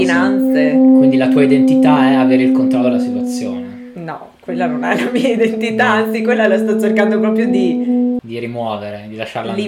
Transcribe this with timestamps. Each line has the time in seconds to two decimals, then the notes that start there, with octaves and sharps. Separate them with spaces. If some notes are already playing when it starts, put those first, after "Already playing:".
Already playing: C4
0.71 C4
1.13 C4
1.97 C4
2.81 B3
4.49 B3
5.34 A3
6.18 A3
7.44 B3
7.86 B3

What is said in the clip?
finanze. Quindi la tua identità è avere il controllo della situazione, No, quella non è la mia identità, No. anzi quella la sto cercando proprio di di rimuovere, di lasciarla andare.